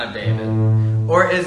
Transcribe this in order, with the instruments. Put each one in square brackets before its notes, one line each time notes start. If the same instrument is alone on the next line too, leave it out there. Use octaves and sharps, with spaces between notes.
[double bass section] A2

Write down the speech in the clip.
of David? Or is